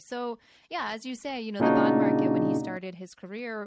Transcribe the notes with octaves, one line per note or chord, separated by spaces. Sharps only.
A#2 C#3 D4 D#4 F#4